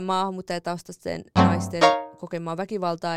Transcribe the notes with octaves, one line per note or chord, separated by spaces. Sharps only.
G2 F#3 A3 C4
D#4 A#4 C#5 F5 A#5 C#6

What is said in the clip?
maahanmuuttajataustaisten naisten kokemaan väkivaltaa